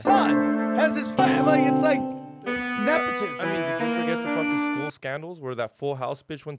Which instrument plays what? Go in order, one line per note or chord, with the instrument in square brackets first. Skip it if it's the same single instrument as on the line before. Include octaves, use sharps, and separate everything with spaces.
[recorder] A3 [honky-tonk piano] D4 C5
[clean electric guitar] B2 D3 C4
[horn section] B3
E3
A#3
D4